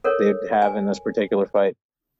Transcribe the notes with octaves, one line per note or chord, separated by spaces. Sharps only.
A4 A#4 C#5
G#5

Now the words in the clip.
they'd have in this particular fight.